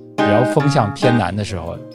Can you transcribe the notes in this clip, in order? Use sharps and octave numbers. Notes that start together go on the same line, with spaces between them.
G#3 D#4 G4
C#3
G#3 D#4 G4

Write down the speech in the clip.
只要风向偏南的时候，